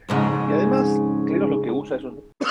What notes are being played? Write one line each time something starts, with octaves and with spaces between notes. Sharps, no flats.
F2 G#2 C#3